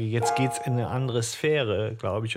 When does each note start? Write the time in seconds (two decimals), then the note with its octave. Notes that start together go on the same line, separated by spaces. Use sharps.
0.20 A#4 F5 G#5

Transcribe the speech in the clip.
Jetzt geht's in eine andere Sphäre, glaube ich.